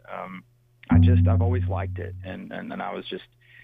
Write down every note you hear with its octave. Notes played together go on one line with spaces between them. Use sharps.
F#2 F3 B3